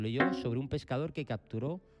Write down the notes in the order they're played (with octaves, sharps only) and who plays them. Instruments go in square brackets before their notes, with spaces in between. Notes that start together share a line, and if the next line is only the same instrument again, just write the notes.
[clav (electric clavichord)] C4 C#4 F#4 F5 G5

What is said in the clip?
leyó sobre un pescador que capturó